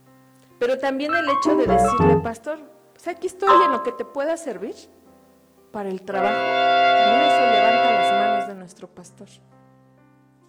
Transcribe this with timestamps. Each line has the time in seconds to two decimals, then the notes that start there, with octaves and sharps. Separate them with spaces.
1.09 E6 G6
1.27 C6 C#6
1.45 D#4 E4 G4
1.66 B1 G3 E4 A4 C#5 F5
1.85 C#6 E6
1.99 F2 D#3 G#4 A5
3.47 D5 A#5 C6 D#6 E6
6.12 C3 E4 B4 C#5 E5 F5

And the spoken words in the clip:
Pero también el hecho de decirle, pastor, pues aquí estoy en lo que te pueda servir para el trabajo, también eso levanta las manos de nuestro pastor.